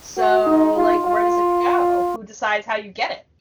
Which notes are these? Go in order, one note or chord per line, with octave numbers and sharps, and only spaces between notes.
F#4
D#4
F4
F4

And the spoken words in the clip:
So, like, where does it go? Who decides how you get it?